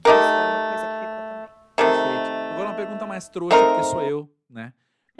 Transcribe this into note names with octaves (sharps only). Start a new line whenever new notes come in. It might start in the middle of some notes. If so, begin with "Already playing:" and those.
A3 D#4 G4 A#4
C3 D#3 A3
A3 C4 D#4 A#4